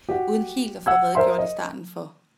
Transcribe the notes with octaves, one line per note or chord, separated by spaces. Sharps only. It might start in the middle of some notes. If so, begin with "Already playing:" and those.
F#4 G4
F#5 E6 G#6
A#4 C5 E5 C6
D#5